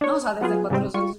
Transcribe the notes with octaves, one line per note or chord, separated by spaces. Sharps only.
D4 C#5
F#3 B3 F4 G#4
G#2 C3 G3 C4
G3 F4 C#6